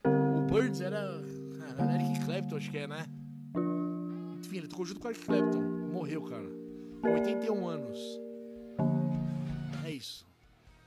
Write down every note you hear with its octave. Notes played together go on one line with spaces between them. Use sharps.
D3 G3 C4 G4 A#4
D3 G3 A#3
F3 D4 F4
F3 A#3 D4 G4 A#4
A#3 G4 A#4 D5
D3 F3 A#3